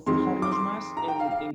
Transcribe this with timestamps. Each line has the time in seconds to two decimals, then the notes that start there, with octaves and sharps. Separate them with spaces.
0.06 F2 D#3 G#3 C6
0.42 D6
0.52 C6
0.97 A#5
1.08 G5
1.20 F5
1.31 F5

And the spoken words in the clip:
fijarnos más en, en,